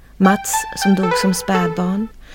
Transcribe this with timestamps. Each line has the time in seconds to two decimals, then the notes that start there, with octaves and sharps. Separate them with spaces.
0.25 G5
0.53 A5
0.82 G5
1.03 A4
1.11 B4
1.55 A4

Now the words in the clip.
Mats som dog som spädbarn,